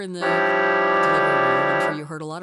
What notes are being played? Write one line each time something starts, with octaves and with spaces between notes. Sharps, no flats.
F3 G3 D4 E4 G4 C#5